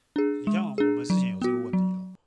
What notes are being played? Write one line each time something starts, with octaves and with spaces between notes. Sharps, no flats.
D4 G#4
G#3
D4 G#4
F#3
B3 F#4
F#3